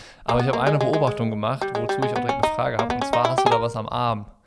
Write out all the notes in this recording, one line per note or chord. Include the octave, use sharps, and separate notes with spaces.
A#3
B3
A#3
G#3
G#3
G#3
G#3
G3
G#3
G3
G#3
B3
C#4
D#4
A#3
B3
C#4
D#4
E4
G4
G#4
A#4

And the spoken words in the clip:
Aber ich habe eine Beobachtung gemacht, wozu ich auch direkt eine Frage habe. Und zwar hast du da was am Arm,